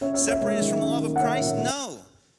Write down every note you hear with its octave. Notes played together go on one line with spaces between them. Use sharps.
C#4 C#5 E5
C#5 E5
C#4
C#5 E5
G#3
D#3
C#4
A#3
F#5
A#3 C#5 E5
A#2